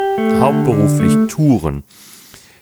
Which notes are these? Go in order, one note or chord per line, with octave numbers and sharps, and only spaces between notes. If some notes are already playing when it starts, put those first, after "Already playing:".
Already playing: G4
A3
D3
D3
A3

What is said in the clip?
hauptberuflich touren,